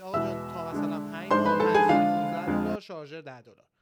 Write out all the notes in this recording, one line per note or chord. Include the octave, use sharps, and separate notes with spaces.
E2 B2 G#3 B3 E5 E6
D3 G#3 D4
G#2 G#3 D4 C5 C6
B4 B5
A4 A5
G#4 G#5
D3 F3 G#3 D4 F4 F5
F2 D3 F3 G#3 C4